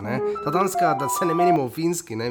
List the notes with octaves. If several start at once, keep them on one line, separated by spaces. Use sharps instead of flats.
G#3
G#4
E6
F#4
F5
G5
B5
D6
F5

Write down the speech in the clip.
Ne? Ta Danska, da se ne menimo v Finski, ne?